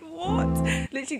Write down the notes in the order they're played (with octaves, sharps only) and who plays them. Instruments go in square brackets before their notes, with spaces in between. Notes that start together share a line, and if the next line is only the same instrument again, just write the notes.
[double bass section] D2 E3 C4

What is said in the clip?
what? Literally,